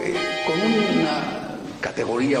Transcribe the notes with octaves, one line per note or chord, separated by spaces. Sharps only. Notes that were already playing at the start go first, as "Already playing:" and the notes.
G#4 D#5 G5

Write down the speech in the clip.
eh, con una categoría